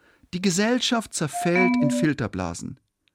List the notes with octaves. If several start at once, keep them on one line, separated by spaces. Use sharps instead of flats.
F5
B3
D5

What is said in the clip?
die Gesellschaft zerfällt in Filterblasen.